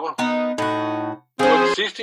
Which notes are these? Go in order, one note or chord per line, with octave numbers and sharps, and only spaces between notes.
B3 D#4 A#4
A2 D#4 F#4
F3 C4 C#4 G#4 C5